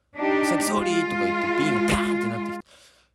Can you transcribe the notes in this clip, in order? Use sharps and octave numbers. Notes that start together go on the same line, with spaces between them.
D4 D#4 G4
G#3 F4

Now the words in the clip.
さっきソーリーとか言って瓶をパーンってなってきて。